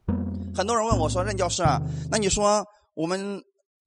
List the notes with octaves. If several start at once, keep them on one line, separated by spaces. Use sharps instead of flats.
F2 G3 A#3 B3
B1 A2 B3 C#4
E2 C3 D#3